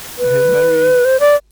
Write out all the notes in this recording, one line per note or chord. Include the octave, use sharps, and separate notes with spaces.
B4
C5
D5